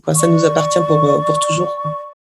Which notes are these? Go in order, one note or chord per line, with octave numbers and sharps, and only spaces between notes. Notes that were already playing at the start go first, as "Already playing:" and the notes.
D5 C#6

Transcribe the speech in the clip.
Quoi. Ça nous appartient pour, pour toujours.